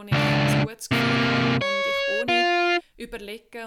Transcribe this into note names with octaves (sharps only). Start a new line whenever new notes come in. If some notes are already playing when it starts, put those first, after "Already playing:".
C#2 D4
C3 A#3
C#5
F4